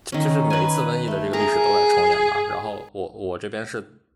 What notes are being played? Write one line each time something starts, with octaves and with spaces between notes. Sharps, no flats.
D#3 C#4
B4 G#5
A3
G#4 A#4